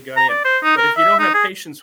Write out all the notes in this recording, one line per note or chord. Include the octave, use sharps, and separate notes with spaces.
A#5
D5
C5
D#4
A#4
E5
D#4
G#4